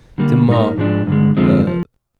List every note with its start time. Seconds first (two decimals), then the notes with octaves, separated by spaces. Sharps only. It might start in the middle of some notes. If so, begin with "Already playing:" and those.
0.18 D3 G3 A#3
0.47 G#2 G3 A#3 D#4 A#4
0.78 G#2 F3 G#3 D4
1.07 G2 D3 G#3
1.37 F2 D3 F3 G#3 C4
1.67 F3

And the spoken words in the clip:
تما آه